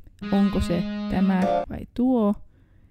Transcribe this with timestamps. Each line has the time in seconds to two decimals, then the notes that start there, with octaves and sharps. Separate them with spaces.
0.22 G#3
1.42 D3 F3